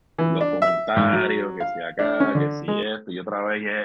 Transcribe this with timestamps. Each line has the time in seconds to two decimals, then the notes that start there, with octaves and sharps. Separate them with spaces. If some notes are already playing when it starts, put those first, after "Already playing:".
0.18 E3
0.41 D4
0.62 E5
0.96 G#2
1.13 F#3
1.60 F5
1.99 D4
2.20 C#4
2.35 D3
2.68 G#3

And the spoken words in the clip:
los comentarios, que si acá, que si esto, y otra vez